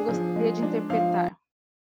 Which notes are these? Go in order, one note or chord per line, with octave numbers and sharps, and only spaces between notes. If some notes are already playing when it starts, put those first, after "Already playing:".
Already playing: D4 G#4
F3
G#3
D4
F3 F5